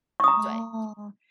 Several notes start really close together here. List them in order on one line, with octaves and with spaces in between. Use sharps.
C#6 D#6 A#5